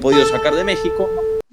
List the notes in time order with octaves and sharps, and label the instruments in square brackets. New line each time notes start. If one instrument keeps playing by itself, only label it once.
[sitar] A4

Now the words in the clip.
podido sacar de México.